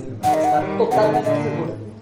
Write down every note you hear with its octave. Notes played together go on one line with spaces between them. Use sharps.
D#3 G3 F#5
D#5
F#5
D#3 G3
C3 D#3 F#5
D#5
F#5
A#2 D3 D#5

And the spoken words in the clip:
estar totalmente seguro.